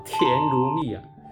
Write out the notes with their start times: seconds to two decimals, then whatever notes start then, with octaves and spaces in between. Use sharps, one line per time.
0.13 A5
0.19 C6
0.25 A#5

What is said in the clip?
甜如蜜啊，